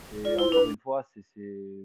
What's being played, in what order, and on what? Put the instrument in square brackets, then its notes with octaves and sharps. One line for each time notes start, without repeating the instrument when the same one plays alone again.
[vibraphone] F4 [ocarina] D5
[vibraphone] E4 [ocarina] C5
[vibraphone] D4 [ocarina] B4